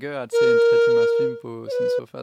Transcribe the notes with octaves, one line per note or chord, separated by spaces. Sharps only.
A#4
C#5
B4